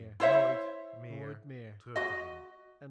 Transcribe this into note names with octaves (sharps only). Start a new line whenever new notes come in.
E4 C5 C#5 E5
F#4 D#5